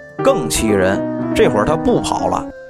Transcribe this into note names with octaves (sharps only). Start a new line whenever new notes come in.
D#3 G4
D#3
E4
B3 G4
E4
B2 D#4
B2 E4
D#4
B3
D#3
D#3
C#4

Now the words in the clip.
更气人，这会儿它不跑了，